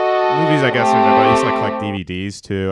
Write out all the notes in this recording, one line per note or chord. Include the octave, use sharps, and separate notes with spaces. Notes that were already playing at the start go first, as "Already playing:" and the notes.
Already playing: F#4 A4 D#5
A3 C4 G4